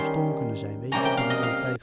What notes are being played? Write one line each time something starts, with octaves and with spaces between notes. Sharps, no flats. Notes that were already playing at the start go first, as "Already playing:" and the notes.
Already playing: D#3 G3 C#4 C6
C3 G3 A#3 C#4 A#5
G5
F5
D#5
F5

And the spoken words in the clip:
stom kunnen zijn? Weet je, ik heb een mooie tijd